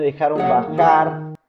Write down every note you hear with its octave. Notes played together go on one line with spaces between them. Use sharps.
F#3 G#4 C#5 F#5
A#3
A#3
D#3
F3 G#4 C#5 F#5
D#3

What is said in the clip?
dejaron bajar